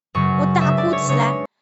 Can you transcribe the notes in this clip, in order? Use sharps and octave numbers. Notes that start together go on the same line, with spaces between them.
F#2 C#3 F#3 C#6
C#3 G#3 D4 E5
D5
C#5
C#3 G#3 D4 C#5